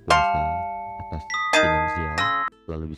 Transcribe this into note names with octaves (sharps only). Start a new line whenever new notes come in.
G3 F5 A5 C6 C#7
D#6 B6
D#3 D#4 A5 G#6 C7 D#7
C#3 C6 E6 A#6